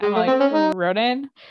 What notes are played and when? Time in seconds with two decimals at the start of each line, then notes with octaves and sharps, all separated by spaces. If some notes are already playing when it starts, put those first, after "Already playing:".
0.02 G#3
0.16 A3
0.27 C4
0.40 C#4
0.53 D#4